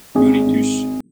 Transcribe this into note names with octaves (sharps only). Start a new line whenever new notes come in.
G#1 G#4
G#1